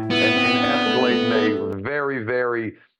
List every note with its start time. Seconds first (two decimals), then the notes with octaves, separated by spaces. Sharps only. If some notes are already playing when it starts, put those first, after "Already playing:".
Already playing: A2 E4
0.11 B3 E4
0.36 C4
0.60 D4
0.86 A3
1.10 A3
1.35 A4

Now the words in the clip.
and, and escalate in a very, very